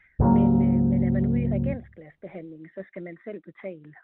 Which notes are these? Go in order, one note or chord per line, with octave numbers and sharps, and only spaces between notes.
C#2 G#2 F#3 A#3